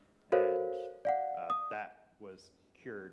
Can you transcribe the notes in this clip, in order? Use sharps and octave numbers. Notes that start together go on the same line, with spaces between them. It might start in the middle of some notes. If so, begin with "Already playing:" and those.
F#4 A4 A#4 C5 C#5 F5
D5 F5 F#5
D#6